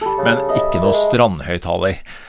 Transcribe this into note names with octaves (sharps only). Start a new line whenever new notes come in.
G3 A4
C#3
D#5 E5
A#2
G#3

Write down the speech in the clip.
Men ikke noe strandhøyttaler.